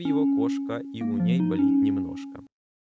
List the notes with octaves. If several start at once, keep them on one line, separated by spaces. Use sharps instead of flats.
C#4
A#3
F3
D#4
D#4
C#4